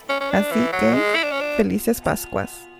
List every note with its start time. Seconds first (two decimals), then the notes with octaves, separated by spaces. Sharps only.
0.09 C#4
0.20 C#4
0.31 D4
0.51 E3
0.72 F#3
0.94 G#3
1.15 E4
1.23 D4
1.32 C#4
1.40 D4